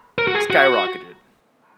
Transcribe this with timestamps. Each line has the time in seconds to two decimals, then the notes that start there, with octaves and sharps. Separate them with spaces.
0.18 A#4
0.27 F#4
0.35 G#4
0.50 F#4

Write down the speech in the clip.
skyrocketed,